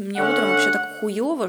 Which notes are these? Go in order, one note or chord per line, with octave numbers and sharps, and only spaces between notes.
D3 A3 C#4 F#5